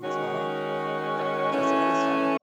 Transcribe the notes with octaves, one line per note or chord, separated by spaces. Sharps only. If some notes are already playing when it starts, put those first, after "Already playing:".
D#3 G#3 C#4 F#4 C#5
E3 A3 C#4